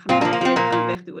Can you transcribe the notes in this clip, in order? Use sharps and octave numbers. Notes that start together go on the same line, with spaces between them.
A#2 C4 F4
A#3 D4
F3
A#3
F3 C4
A#2 A#3
A#2